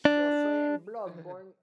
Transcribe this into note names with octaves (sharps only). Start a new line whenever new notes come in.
D4